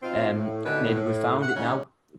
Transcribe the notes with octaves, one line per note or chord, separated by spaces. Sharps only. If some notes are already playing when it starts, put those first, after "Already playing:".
B2 C4 D#4 F4
A2
B2 D3 D#3 A3 C#4 B4
A2
F#5
C#3 E3 G#3 C#4 D#4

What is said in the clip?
Um, maybe we've found it now.